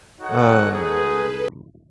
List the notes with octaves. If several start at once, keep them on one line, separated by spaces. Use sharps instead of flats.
D#4 F#4 A4 C#5 F#5
G#3 D#4 G#4 B4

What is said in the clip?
Um,